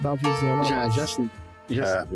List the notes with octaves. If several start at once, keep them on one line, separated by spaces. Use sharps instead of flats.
A#3 A4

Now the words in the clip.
Tava usando. Já, já sim. Já sim.